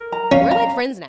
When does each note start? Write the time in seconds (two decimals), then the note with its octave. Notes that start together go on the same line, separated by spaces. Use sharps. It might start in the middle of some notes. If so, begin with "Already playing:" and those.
Already playing: A#4
0.12 A#5
0.32 C#4 F5
0.51 A#5